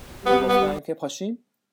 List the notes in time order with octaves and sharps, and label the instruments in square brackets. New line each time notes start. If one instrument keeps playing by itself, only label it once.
[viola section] G3 [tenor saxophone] B3
[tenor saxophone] B3